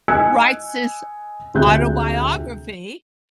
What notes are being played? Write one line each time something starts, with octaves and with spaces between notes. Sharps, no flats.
D#5 G#5 E6 F#6 G#6 C#7
D2 C3 F4 G#4 F#6 G6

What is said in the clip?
writes this autobiography